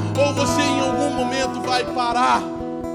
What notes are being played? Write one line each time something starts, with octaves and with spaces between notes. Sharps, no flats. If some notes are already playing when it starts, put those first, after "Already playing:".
Already playing: D#2
C4
D#2 B3
D#3
F#2
D3